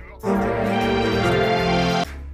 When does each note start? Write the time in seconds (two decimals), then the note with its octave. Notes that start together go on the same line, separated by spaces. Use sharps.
0.23 A2 G3 A#3
0.72 G5
1.20 C3 F3 A3 F5
1.67 G5